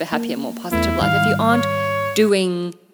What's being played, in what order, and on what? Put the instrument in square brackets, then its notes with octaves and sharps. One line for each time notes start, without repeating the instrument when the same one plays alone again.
[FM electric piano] A#3
[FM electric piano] E2 A3 B3 [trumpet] E4
[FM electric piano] G#2 D#3 G3 [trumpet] F5
[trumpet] C#5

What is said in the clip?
a happier, more positive life. If you aren't doing